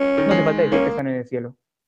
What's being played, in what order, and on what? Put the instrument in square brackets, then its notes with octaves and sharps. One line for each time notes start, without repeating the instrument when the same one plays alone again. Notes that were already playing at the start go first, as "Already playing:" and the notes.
Already playing: [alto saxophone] C#4
[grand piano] D#3
G#3
[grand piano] A#3 [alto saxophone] C#4